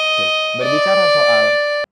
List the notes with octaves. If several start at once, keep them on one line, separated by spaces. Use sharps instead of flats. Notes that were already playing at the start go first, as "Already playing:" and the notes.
Already playing: D#5
D5